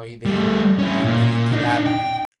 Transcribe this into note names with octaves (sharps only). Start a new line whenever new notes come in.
G3 A3
C#4 E4
A#2
D4 D#4
G5